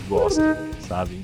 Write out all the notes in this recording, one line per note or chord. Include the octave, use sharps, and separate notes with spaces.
G#4
B4
G#4
G4
D#4